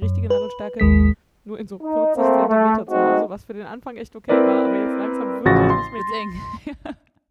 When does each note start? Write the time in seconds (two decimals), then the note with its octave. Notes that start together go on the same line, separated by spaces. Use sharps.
0.02 F#2
0.30 B4
0.80 A1 D#2 G#3 B6
1.83 D#4
2.16 A3 A#3 C4
2.47 A3
2.90 G#3 A3 C4 D#4 F#4
4.29 C4 E4 A#4 B4 D5
5.45 A1 C#3 F3 F#4 A6 A#6
5.70 C6